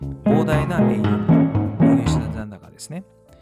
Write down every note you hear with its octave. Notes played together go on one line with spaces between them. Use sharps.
C#2
B2 G#3
C#2
B2 G#3
G#2
E3 A#3 C#4
G#2
E3 A#3 C#4
D#2